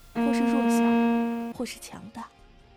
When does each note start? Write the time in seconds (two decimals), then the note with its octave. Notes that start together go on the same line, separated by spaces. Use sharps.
0.16 A#3